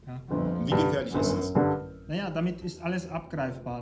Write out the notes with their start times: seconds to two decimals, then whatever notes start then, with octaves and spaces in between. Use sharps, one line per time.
0.30 G1 F2
0.71 G2 D3
1.13 G1 F#2
1.55 G2 D3